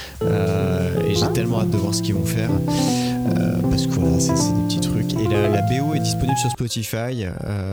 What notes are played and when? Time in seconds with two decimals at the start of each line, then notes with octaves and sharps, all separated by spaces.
0.21 A2 E3 A4
0.60 C3 F3
0.97 A2 E3 G#4
1.16 F4
1.35 C3 F3
1.73 A2 F3 E4
2.12 A2 E3
2.49 C3 E3 D4
2.68 D4
2.78 C4
2.87 B2 B3
3.26 A2 F3
3.64 C3 E3 C4
4.02 C3 E3
4.29 E4
4.39 A2 F3 D4
4.77 C3 F3
5.16 B2 E4
5.26 F4
5.35 G#4
5.44 E5
5.53 A2 E3 F5
5.92 A2 E3
6.29 B2 G#5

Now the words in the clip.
Euh, et j'ai Ah. tellement hâte de voir ce qu'ils vont faire. Parce que voilà, c'est des petits trucs. Et la, la BO est disponible sur Spotify.